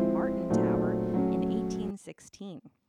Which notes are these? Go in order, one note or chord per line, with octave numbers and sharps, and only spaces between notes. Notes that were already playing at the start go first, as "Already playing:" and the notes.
Already playing: F3 G#3 C4 E4
A#2 F#3 A3 C4 D#4
F#3 A3 C#4